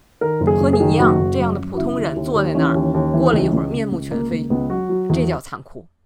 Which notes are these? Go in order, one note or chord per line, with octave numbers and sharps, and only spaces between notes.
D#3 A#4
F#1
G#4
F#1
G#4
D#3
F#1 F#4
F#1
F#2
F#2
F#4
C#3 E4
D#2
D#2
D#2
E3 C#4
D#2
D#2
E3
C#2
C#2
C#3
C#2
C#2 A#3
C#2 A#3
C#2 B3
F#3 F#4
F#3
E2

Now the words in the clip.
和你一样这样的普通人坐在那儿，过了一会儿面目全非，这叫残酷。